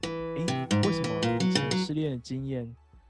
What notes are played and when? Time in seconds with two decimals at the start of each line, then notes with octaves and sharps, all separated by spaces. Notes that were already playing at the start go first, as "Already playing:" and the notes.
0.03 E3
0.48 C3
0.71 G#2
0.83 E3
1.04 E3
1.23 A#2
1.40 F#3
1.55 C#3
1.71 F#3